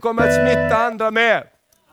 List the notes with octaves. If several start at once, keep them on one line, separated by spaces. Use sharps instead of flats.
F2 D#3 B3 B4 D5 E5